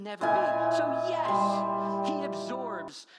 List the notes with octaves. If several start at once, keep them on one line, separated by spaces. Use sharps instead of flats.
A#2 E4 D#5 G#5
G3 C6